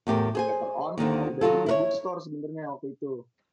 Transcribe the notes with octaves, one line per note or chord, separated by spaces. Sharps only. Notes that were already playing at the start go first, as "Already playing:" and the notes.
E2 A2 G4 A#4
G#4 C5 G#5
D#2 D3 D#3 C4
D#3 F#3 F4 A4
E4 A#4 C#5